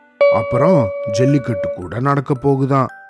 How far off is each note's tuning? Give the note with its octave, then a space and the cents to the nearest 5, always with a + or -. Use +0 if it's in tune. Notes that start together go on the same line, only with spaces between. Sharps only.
C#5 +45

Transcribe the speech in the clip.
அப்புறம் ஜல்லிக்கட்டு கூட நடக்க போகுதான்.